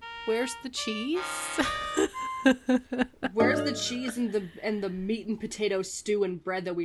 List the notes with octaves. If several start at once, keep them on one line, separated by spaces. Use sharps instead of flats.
A#4
D5
D#3 F3 C#4
D5 D#5
C6
G#2 F#3 A3 D4 D#5 G#6